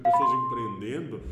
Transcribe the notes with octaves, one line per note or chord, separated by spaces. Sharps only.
F5
B5
C6